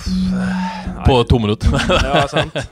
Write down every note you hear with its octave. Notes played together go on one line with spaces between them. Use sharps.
F#3
F3
A#3
C4
D#4
E4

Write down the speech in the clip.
På to minutter? Ja, sant.